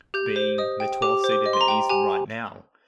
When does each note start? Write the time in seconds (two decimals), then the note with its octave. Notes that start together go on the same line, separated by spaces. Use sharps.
0.14 G4 G6
0.36 C5
0.58 D#5 D#6
0.80 G5
1.02 G4 D6
1.24 C5
1.32 D6
1.46 D#5
1.53 C6
1.61 A#5
1.68 G5
1.89 G4 G#5